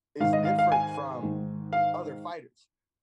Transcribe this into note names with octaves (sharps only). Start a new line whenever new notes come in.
G#2 D#3 F5
D#5
F5
F5
G#5
G#2 D#3
F5